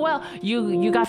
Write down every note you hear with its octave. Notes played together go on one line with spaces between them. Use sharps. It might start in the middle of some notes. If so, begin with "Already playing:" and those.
Already playing: C2 A#2 F3 F4
F#1 F#2 C#3 F4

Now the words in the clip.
well, you you got